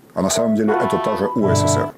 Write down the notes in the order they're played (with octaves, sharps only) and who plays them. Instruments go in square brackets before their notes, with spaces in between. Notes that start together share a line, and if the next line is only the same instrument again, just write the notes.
[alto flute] E5
[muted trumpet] A3 [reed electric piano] F4 F#4 [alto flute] B5
[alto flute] B5
[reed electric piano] G2 B2 [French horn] D3 [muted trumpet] E4 [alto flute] E5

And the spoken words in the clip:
А на самом деле это та же УССР.